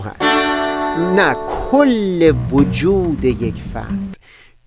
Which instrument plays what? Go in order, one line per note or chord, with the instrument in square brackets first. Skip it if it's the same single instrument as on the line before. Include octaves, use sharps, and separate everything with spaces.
[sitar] A3 D4 F#4
[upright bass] B1
E2
F#2
C3
B1
F#2
C2
A#3
F2
C2
F#1
G3